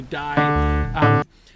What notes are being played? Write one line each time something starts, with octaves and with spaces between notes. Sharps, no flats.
D3
D2
D#1
A2 D3